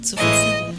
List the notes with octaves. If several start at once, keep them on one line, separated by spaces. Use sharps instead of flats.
A2 E3 G#3 D#5